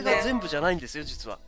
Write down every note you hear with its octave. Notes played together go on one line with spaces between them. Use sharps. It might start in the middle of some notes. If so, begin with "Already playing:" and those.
A#4 D#5 E5 C#6